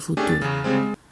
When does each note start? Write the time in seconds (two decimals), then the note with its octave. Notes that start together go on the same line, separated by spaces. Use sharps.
0.17 A3 C#4 D4 G4 G#4
0.29 A6
0.42 E2 C#3
0.64 C#3 G3 G#3 C4
0.77 G#3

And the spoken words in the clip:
futuro.